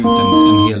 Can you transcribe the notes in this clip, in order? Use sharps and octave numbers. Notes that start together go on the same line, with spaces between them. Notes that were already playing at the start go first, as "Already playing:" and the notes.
A#3 C6
D#4